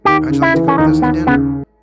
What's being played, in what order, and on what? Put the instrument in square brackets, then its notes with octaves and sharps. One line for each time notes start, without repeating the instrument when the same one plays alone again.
[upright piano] D#2 [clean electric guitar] G4
[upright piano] C#3
[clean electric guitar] E4
[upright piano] E3
[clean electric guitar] C#4
[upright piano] D#2 [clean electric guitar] D#4
[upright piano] D#2 [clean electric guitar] B3
[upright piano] C#3 [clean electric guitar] B3